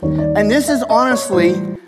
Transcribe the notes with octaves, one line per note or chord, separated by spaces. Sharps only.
D#2 D#3 G3 C#5
D5
D#5
D5
E5
D#5
C#5
A2 E3 G3 C5